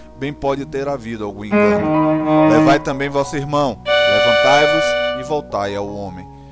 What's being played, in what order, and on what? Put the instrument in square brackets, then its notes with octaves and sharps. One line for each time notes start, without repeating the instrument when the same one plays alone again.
[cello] G#3
D#3
D#3
[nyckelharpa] D5 F#5